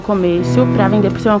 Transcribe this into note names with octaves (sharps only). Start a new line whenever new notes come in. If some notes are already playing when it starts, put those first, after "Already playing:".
B2 E3